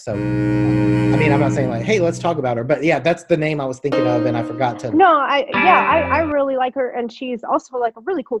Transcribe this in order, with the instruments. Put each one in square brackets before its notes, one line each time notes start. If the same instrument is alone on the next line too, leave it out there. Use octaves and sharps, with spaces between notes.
[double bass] B1 C#3 [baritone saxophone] G#2
[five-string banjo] D#4 C5
[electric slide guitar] G3 C#4 D4
F2